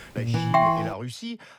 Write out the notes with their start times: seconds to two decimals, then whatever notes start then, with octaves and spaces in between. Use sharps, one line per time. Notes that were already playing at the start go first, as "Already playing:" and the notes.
0.18 A#2
0.34 E3
0.54 E5 G5 C6 C#6